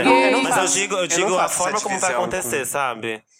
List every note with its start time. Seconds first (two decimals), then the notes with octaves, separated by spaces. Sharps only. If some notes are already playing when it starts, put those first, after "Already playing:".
0.05 C#4 F#4 A#5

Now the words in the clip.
eu não- eu não Mas eu digo, eu eu digo não a forma como vai acontecer, com- sabe?